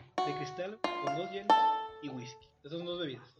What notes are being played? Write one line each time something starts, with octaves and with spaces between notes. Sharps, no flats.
F#4
F4
F5
A4